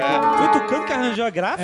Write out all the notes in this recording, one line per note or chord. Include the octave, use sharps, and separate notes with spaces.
C#4
A3
D4
G#4
G#3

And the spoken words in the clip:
É. que eu- Foi Tucano que arranjou a gráfica?